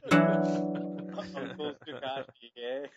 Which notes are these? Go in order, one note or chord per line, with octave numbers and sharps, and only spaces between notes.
E3 F#3 D4 F#5